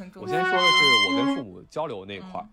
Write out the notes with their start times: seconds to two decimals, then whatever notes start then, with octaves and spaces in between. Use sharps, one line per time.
0.24 F#4
0.56 C6
1.05 C#4